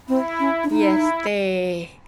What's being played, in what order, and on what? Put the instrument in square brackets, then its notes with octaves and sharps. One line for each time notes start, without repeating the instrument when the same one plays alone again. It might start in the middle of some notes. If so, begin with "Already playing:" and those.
[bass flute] C4 [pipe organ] E4
[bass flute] C#4
D4
[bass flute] D#4 [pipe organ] E4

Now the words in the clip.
Y este,